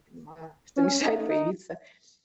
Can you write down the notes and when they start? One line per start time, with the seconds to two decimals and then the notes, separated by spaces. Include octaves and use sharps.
0.76 C#4
1.02 D#4
1.28 D#4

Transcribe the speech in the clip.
понимаю, что мешает появиться.